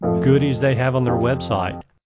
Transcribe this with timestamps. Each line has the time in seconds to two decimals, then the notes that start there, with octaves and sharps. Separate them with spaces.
0.03 F2 F3 A3
1.07 F2 F3 C4 G4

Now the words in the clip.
goodies they have on their website.